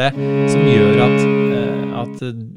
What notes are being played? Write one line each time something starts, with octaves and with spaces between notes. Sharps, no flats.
C#3 G#3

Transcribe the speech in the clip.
det som gjør at, at,